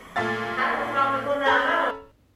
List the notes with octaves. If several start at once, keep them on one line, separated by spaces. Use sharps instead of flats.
A#2 A3 F5 A6
C#4 A4 A#5 B5